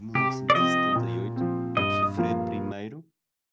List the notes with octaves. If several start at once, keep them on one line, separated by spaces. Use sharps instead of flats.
C3 G4
D5
F3 C4 D#5
A#2
F3 C4
G2 D#5
F3 A#3 F4